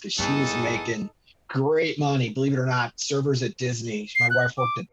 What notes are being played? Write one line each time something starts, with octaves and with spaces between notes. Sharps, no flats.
G1 E2 D#4 A4 A5 D#6
C7
F#6
D6